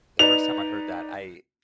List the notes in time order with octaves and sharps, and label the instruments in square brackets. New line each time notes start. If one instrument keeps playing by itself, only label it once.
[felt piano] D#4 B4 D5 [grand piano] F7